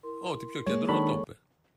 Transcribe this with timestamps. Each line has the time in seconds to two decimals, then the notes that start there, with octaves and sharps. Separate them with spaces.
0.03 E4 A#4 C6
0.67 G#3 A#3 C#5
0.89 D#3 D4 A4 C#5 B5 C#6